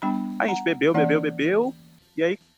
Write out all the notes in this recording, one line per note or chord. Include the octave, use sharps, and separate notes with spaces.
G3 B3 D4 G5 B5
F#5 A#5
E3 A#3 C#4 D5 F#5